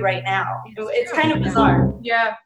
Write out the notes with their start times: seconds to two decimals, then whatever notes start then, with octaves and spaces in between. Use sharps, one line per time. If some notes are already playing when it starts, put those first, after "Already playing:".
Already playing: B2
1.23 A#2
1.35 C2 C3
1.45 C#2 C#3
1.57 C#2 C#3
1.67 C2 C3
1.78 F#2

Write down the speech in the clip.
right now. It's kind of bizarre. yeah.